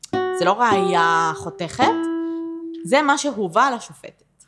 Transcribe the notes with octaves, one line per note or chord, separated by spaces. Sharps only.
F#4
G4
E4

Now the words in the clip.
זה לא ראייה חותכת, זה מה שהובא לשופטת.